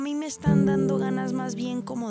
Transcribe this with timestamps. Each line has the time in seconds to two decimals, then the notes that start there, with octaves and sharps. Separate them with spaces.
0.46 D#3 G3